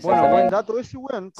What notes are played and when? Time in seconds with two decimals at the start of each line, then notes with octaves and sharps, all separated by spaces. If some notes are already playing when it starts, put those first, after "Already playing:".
0.11 F5 G#5
0.22 C#5 F5
0.32 C#5 F5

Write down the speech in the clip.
bueno, buen dato ese, weón.